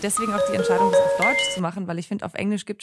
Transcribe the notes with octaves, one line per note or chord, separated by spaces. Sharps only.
D#6
C#5
A#4
A#5
C#5
C7
F#7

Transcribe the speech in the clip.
Deswegen auch die Entscheidung, das auf Deutsch zu machen, weil ich finde, auf Englisch gibt